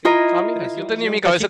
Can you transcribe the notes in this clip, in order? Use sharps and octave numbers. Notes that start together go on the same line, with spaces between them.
E4 F4 A#4 D#5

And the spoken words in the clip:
Ah, mira, yo tenía en mi cabeza cachito.